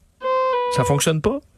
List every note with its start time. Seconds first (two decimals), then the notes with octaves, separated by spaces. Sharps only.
0.23 C5
0.53 B4